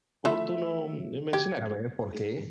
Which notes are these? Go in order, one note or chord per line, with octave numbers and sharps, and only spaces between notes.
F3 A3 E4 E5
G4 G#6